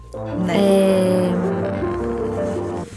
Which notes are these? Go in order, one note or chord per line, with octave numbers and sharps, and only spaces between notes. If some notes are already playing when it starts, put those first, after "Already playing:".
A2 C5
D4
A#3
G4
G2 C5
D4
A#3
G4
D5
F4
A#3
A4
F2 D5
F4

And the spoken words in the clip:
Ναι. Ε,